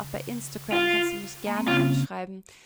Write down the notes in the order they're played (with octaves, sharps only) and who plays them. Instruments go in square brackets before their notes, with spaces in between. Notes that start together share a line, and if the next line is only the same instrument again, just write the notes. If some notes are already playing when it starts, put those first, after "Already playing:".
Already playing: [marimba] C#3
[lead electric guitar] F4
[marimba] A#3
C4
[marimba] C#3 C#4 [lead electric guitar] F4